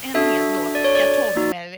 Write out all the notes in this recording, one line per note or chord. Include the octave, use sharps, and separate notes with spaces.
D4 F#4 A4 E5
D5
C#5
D5
A#3 D#4 F#4